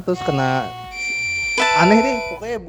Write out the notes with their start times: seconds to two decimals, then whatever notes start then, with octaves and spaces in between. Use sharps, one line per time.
0.16 F#4
0.95 D7
1.58 B4 E5 A5